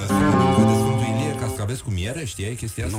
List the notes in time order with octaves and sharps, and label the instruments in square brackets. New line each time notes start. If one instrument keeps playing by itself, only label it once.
[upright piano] G2 [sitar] C3
[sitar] D3
[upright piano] F#2 [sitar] C3
[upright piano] A2